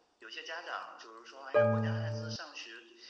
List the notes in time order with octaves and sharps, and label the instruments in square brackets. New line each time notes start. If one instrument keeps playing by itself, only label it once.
[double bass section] A2 [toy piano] A4 D5 G#5